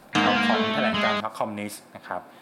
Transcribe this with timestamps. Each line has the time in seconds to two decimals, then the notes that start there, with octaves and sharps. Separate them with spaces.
0.15 G#2 A#3
0.25 B3
0.35 A#3
0.54 A3
0.94 G#3